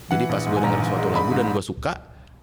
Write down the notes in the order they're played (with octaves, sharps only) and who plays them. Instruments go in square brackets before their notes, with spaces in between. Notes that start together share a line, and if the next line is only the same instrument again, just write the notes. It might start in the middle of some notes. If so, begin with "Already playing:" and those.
[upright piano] E3 F#5
A#1
G#2
G#5
A#1 A#5
E3
G#3
A#1 B5
G#2